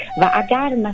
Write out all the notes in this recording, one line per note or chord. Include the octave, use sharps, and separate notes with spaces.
G5
F#5